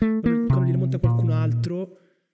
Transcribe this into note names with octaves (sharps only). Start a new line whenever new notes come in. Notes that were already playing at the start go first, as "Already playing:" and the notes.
A3
A#3
C3
A#2